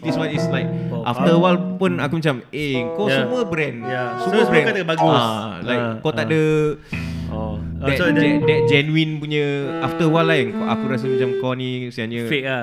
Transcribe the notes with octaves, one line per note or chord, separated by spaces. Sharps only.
C4 D4 D#4 E5
B1 E3 F3 A#4 E5
F#3 C4 A#4 D#5
B1 C4
E3
F#4
A#3
B2
D5 E5 F#5 G#5 A#5
E2 A2 C3
E3 A3 A#3 D4
A#2 D#3 A#4
E3
G4
A3
G4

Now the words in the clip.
This Oh. one is like Oh, after a while pun aku macam eh kau Yeah. semua brand. Yeah. So, Semua semua brand kata bagus. Ah, like Ah, kau tak ah. ada Oh. oh that, so that, that, that, genuine punya after a while lah yang kau- aku rasa macam kau ni sebenarnya Fake lah.